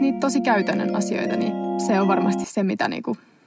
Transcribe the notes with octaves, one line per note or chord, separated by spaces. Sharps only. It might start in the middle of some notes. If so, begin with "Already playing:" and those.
Already playing: G3 A#3 F4 F5
G3 A#3 F4 D5
C5
D5
D#5
D#5
G3 C4 F4 F5
G#5
G#5
A#5
F5
G3 C4 F4 G5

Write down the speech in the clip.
niitä tosi käytännön asioita, niin se on varmasti se, mitä niin kuin